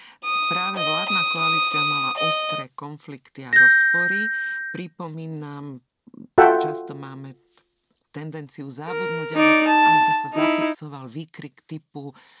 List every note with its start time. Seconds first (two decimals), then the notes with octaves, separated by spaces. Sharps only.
0.25 D#6
0.77 D#5
1.09 D#6
1.38 D#6
1.74 D#6
2.18 D#5
3.53 G6 A#6
6.38 F4 F#4 A4 E5 F#5 G5
8.87 A#4
9.36 D#4 D5
9.68 A5
10.33 D#4 E4